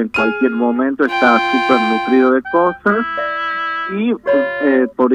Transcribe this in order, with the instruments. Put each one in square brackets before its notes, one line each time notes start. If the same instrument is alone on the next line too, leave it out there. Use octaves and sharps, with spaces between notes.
[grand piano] G#4 F6 D#7
[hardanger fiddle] F4 G5
[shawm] G5
E4
[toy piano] D5 E5
[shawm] F4 [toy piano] G4 C#5 B5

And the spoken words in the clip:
en cualquier momento, está súper nutrido de cosas. Y eh, por